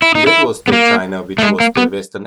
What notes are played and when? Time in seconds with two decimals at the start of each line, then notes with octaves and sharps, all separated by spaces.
0.02 E4
0.15 D#4
0.27 E4
0.68 B3
0.73 A#3
1.38 A3
1.42 G#3
1.60 A#3
1.77 B3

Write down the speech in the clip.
And that was the China which was the Western